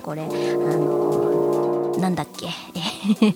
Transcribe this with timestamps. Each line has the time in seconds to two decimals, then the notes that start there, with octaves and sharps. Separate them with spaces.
0.24 F#2 D3 G#3 F4 G#4 A#4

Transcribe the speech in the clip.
これ、あのーなんだっけ。